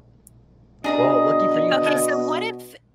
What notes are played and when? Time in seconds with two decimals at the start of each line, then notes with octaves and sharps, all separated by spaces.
0.84 B2 D4 G#4 D#5 A#5 D#6